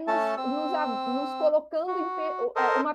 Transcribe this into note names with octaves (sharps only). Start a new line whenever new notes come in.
A3 C#4 A4 A5
C4 E6
F#4
A4 A#4 C5 D#5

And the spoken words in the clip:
nos, nos, nos colocando em é, uma,